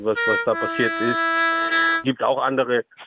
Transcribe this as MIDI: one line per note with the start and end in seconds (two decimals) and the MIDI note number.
0.16 0.41 70
0.53 1.68 64
1.69 1.96 64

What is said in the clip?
was, was da passiert ist. Gibt auch andere